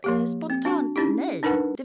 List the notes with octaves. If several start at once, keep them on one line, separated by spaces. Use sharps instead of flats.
F3 A#3 G4
C4
D4 F#4 G#5
C#4 D#4 E4 G4
D4 D#4 A#4 B4 F#5 G#5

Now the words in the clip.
Eh, spontant, nej. Det